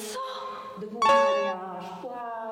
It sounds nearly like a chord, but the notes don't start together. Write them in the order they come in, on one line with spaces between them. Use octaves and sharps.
C#6 A5 C#5